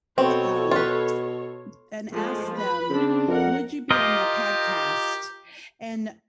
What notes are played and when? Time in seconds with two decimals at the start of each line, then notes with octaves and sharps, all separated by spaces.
0.18 B2 C4 A4 C#5
0.71 F4 B4
2.11 F3 G#3 A3
2.56 B4 B5
2.90 C#3 C4 D4
3.28 F2 A#4 F#5
3.90 F4 G4 A#4 D#5